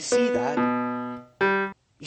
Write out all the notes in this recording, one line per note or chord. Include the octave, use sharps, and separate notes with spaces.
B3
B2
G3